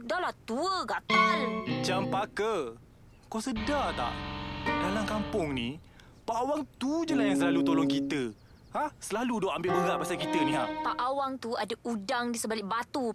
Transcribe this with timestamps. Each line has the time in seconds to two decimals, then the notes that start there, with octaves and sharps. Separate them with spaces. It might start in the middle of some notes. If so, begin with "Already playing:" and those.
1.10 F#3 A3 C6 C#6 C#7
1.67 B2 D#3 C4
3.57 F1 C2 D3 D#4
4.66 D4 A#4
7.09 C#3
9.67 F3 F#4 G4
10.20 D#4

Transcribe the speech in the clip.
Dah lah tua, gatal. Cempaka, kau sedar tak? Dalam kampung ni, Pak Awang tu je lah yang selalu tolong kita. Ha? Selalu duk ambil berat pasal kita ni ha. Pak Awang tu ada udang di sebalik batu.